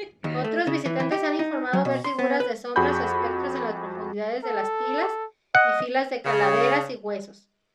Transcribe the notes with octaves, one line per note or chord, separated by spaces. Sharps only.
D#2
A3
C#3
E3
E3
G4
D#4
F#3
B2
C6
B3
B4
F2 F#4 G#4 B5 G6
A4
D#5 F#5
C#3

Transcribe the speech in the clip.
Otros visitantes han informado ver figuras de sombras o espectros en las profundidades de las pilas y filas de calaveras y huesos.